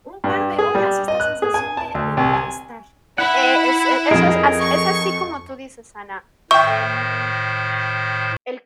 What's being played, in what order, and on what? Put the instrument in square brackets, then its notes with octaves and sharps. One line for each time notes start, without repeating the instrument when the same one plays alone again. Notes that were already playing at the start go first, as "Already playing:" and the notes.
[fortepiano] G2
G#4
G3
D#5
F#6
G#4
G#5
A5
D2
C2
G#5
[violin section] E4 [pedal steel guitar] F#5
[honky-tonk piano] F2 D#5 [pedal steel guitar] G#4 A#4
[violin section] C#6
[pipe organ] A2 D#3 C5 [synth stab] E5 G5 [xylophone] C#6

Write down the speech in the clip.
un par de horas esta sensación de, bienestar. Eh, es, eso es, es así como tú dices, Ana. Em, el